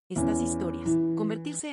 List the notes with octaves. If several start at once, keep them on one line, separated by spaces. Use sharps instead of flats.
E2 C#4
E3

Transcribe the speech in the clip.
estas historias, convertirse